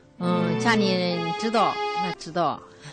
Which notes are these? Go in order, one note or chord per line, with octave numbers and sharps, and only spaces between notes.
B2 F#3 A3 A4
G#4
G#4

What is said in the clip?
嗯，家里人知道，那知道，